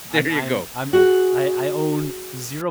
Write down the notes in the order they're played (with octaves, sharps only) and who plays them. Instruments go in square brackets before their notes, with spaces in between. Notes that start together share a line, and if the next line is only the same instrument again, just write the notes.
[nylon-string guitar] F#4 G#4